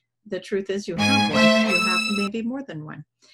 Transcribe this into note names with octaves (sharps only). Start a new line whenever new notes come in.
G#2 G#5
A3 C5 E5
E6